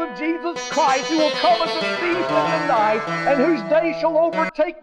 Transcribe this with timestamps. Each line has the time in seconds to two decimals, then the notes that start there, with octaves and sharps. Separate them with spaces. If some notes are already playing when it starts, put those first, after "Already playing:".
Already playing: B3
0.56 B3
0.72 B3
0.88 B3
1.03 B3
1.18 C4
1.34 B3
1.50 A3
1.66 A3
1.81 G3
1.97 B2
2.12 C3
2.29 D3
2.44 E3
2.76 D3
3.07 E3
4.33 F#3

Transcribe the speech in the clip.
of Jesus Christ, who will come as a thief in the night, and whose day shall overtake